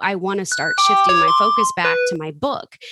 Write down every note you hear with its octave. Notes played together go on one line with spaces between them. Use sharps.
F#6
G5 D6
C#5
C6
B4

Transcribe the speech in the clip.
I want to start shifting my focus back to my book